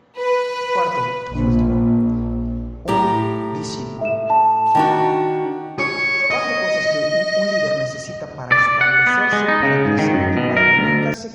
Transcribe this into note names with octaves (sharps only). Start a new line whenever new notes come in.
B4
A#1
A2 G4 A#5
E5 E7
A5
D#3 D4 F#4 G5
C#5
D#5
D5
F#5
B3
G#3
D#4
C#3
G#2
D#3
F#2
B2
A#4
D2